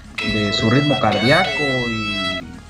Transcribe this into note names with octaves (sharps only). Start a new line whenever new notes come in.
E5
F#5
E5